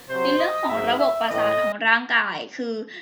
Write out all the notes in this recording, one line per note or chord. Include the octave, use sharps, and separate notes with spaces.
C3 F#3 C5
D#5
G#2 F#3 E5
E5
A2 E3 D#5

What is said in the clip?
ในเรื่องของระบบประสาทของร่างกาย คือ